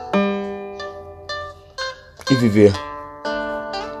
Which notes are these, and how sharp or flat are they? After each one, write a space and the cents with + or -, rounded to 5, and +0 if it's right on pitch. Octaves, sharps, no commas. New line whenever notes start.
G3 +30